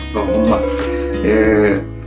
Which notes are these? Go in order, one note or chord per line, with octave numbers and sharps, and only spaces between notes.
D4
C5
D4
D4 B4
F4
D4
D#4
D#4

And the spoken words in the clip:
Bom, vamos lá. É,